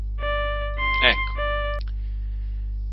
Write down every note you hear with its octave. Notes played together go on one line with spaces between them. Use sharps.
D5
C6
D5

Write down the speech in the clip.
Ecco.